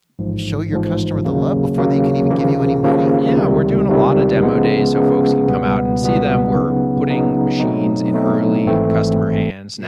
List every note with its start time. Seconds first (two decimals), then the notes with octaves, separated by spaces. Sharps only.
0.19 A1 G#2 F3
0.71 A1 G#2 F3
1.25 D#2 C#3 F#3 A#3
1.78 D#2 C#3 F#3 A#3
2.30 D#2 C#3 F3 A#3
2.84 D#2 C#3 F3 A#3
3.36 C#2 C3 D#3 G3
3.89 C#2 C3 D#3 G3
4.42 C#3 F3 G#3 B3
4.95 C#3 F3 G#3 B3
5.48 C#2 B2 G3 B3
6.01 C#2 B2 G3 B3
6.54 C#3 F#3 B3 D#4
7.07 C#3 F#3 B3 D#4
7.59 B2 F#3 A3 C4 D#4
8.13 B2 F#3 A3 C4 D#4
8.66 G#1 G#2 E3 A3 C4